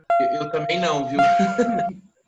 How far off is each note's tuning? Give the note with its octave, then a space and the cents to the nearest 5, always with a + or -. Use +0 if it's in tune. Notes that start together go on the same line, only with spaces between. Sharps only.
F5 -30
F5 -10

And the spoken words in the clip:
Eu, eu também não, viu?